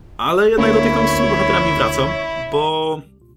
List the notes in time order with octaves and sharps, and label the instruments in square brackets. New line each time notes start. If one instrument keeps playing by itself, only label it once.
[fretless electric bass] D2 A#3 C#4 [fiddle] E4 [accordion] C#5 [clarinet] B5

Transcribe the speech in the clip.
ale jednak do tych komiksów z superbohaterami wracam, bo